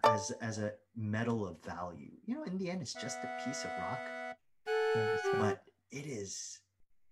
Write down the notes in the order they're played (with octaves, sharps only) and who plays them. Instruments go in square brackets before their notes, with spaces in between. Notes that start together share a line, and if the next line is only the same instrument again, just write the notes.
[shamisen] A4 D5
[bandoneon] B3 E5 F#5
[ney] A4 [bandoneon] F#5 G#5 F#6
[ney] G4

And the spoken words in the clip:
As as a metal of value. You know, in the end, it's just a piece of rock. Yeah, that's right. But it is